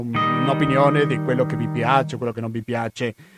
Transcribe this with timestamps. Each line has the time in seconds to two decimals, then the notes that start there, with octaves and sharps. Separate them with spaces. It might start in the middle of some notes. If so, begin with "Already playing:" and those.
0.15 D#3 G3 D#5